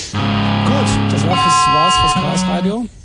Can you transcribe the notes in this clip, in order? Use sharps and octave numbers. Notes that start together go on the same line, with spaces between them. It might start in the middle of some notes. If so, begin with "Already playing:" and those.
G#2 C#3
F#5 C6
F#3